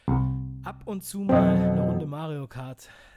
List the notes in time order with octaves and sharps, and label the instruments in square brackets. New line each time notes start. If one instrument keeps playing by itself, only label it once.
[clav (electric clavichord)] C2
[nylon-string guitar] F2 B2 F#3 [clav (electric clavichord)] C4 D#5